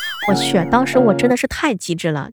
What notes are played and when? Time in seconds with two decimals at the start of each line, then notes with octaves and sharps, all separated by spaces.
0.22 G#5
0.29 C#3 F3 A#3 C#4 F#5
0.93 C#3 F3 A#3 C#4 F5